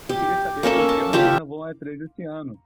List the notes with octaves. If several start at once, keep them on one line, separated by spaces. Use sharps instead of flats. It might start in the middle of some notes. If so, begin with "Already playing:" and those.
G4
A#3 C#4 A4 E5
A5
C#3 F4 G4 E5